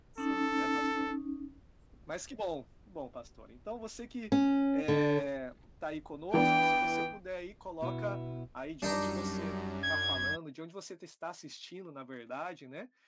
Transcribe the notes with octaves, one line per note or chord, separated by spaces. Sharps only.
C#4 D#4 A4
C#4
D3
E3 B3 D4 G5
B2 B3 E4
F#2 G3 D4 D#4 A#5
G#6